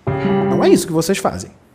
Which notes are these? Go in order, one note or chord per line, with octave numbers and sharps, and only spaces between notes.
C#3 G4
G3 G4
G3 G4
F4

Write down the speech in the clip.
Não é isso que vocês fazem.